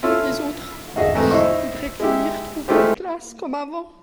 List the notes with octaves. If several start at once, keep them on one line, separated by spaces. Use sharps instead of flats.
C#4 E4 F4 A4
D#4 F#4 G#4 D#5 E5
F2 G#2 E3 A3
D#4 E4 C5 D#5 C#6
G#3 E4 G4
G#3 A3 E4 F4 G4 C5